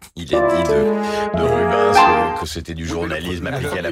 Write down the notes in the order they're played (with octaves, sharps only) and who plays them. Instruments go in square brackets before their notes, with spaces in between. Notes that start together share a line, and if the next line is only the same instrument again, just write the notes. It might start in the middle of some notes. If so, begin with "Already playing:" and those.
[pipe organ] E4 [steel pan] F4 D5
[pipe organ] G#3 [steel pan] A4
[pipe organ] A#3 [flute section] G#4 [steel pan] E5
[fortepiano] G5 A5 C6